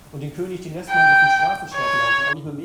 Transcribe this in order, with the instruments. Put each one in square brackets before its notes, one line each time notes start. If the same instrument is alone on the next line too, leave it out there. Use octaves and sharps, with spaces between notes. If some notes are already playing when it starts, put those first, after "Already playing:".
[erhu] G5
C#5